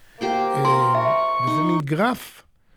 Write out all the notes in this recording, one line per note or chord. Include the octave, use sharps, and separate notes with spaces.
A#3 G4 C5 G5
A#4 C6
E5 C#6
D#4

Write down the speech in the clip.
אה, וזה מין גרף